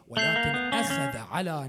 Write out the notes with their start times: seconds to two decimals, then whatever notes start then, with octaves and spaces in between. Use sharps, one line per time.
0.17 A3 G6 C7 F7
0.36 A#3
0.54 B3
0.72 C#4
0.90 C#4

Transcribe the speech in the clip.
ولكن أخذ على